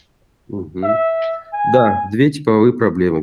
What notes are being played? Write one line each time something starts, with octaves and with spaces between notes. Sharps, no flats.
E5
G#5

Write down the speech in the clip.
Угу. Да, две типовые проблемы.